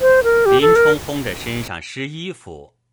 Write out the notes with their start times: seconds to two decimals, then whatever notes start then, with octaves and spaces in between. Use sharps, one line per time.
0.01 C5
0.23 A#4
0.46 G4
0.61 A4
0.76 A#4